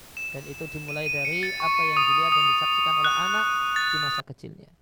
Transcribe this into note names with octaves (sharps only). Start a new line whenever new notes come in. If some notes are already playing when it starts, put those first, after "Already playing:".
E7
D#7
D#7
C#7
A6
C#6
D#6
D#6
F#6
A6